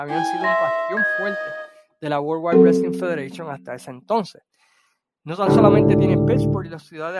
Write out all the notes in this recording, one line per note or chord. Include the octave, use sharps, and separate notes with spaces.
E4 G5 G#5
E5 C6 A#6
D#5 G#6
F#3 C4 F#4 A4 A#4
C#2 A2 D3 G3